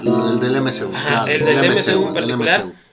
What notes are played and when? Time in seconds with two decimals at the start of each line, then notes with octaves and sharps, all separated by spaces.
0.05 C3 A3 E4 F#4 B4 D#5
0.61 C5
1.09 C3
1.40 C#3 D4 A#4 B4
1.87 D#4 E4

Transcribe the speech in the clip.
El, del MCU, claro. El, del, MCU, en particular